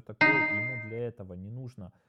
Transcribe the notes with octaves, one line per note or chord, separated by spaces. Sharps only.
D#4 C7